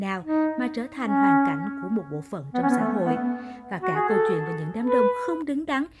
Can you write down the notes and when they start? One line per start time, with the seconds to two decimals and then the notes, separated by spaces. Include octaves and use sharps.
0.24 D#4
1.01 C#4
2.54 B3
2.63 C#4
2.70 B3
2.80 A3
3.06 B3
3.82 F#4
3.96 G#4
4.09 A4
4.86 B4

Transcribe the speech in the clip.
nào mà trở thành hoàn cảnh của một bộ phận trong xã hội. Và cả câu chuyện về những đám đông không đứng đắn